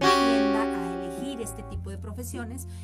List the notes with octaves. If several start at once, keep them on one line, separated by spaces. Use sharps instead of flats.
C#4 F#4 G4